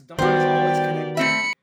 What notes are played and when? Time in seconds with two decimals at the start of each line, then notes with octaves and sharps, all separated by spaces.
0.18 D#3 G3 B3 F#4 G4 C5 D5 G5
1.17 A3 C4 E5 B5 C#7